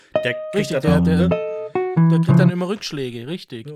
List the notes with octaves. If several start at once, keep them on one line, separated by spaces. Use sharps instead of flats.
D#5
F2
A4 D#5
F#4
E3
C#3 E3 F3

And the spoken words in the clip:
Der kriegt, richtig, der, auch, der, ne? der, kriegt dann immer Rückschläge, richtig.